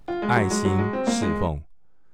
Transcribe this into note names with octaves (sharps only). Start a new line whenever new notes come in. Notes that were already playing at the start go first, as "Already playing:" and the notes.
F4
G#3
F#3
G#3
F#3
G#3
C4
A#3
G#3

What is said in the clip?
爱心侍奉，